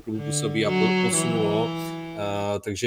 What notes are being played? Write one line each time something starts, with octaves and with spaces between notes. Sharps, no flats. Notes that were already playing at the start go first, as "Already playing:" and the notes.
D3
F#3
E3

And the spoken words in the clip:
klubu působí a po, posunul ho. Uh, takže